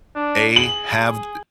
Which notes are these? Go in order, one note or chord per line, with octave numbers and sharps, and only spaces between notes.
D4
G#4 F#7